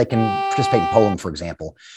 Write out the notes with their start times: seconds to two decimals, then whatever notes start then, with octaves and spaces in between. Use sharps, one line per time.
0.14 G4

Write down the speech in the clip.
they can participate in polling, for example.